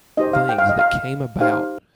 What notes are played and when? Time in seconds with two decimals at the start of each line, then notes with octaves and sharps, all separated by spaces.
0.17 D#4 G4 C5 D#5
0.33 F5
0.49 G5
0.58 F5
0.69 D#5
0.79 F5
1.41 D#4 G4 C5 F5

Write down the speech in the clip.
things that came about